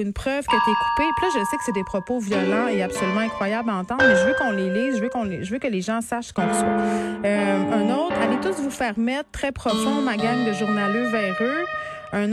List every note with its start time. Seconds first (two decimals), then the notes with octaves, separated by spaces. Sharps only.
0.48 A#5 B5 D6 G#6
2.32 C#4 D4 G4 B4
2.95 A3 D5 C6
3.99 C5 G6
6.38 G#3 A3 F4
7.36 D4 G#4
8.10 G#2 A#3 D4 G4 C#5
9.69 A3 D4
10.19 D3 D#5